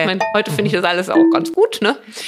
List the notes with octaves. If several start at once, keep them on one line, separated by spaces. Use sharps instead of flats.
E5 A5
E4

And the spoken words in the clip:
Ich meine, heute finde ich das alles auch ganz gut, ne?